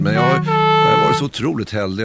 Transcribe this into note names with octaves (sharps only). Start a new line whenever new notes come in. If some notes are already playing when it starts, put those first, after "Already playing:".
Already playing: D#3 F#3
F#4
A4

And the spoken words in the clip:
Men jag har, jag har varit så otroligt heldig.